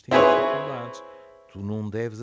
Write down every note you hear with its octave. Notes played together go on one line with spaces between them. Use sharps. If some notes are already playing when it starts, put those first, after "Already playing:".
C4 E4 G#4 B4 C#5